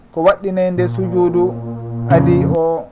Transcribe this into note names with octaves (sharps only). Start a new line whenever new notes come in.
A#2
F2 C#3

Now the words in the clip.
ko waɗɗine nde sujuudu adi o